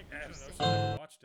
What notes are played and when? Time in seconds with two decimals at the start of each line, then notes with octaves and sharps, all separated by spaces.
0.60 G#2 D3 E3 C5